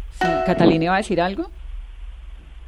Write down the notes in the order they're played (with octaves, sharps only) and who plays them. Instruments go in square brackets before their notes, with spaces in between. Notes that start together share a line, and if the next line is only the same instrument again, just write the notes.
[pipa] F#4 E5